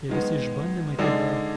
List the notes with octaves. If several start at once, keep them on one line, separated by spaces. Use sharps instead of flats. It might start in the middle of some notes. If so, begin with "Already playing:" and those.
D#3 G#3 B3
D3 G#3 D#4 G#4 D5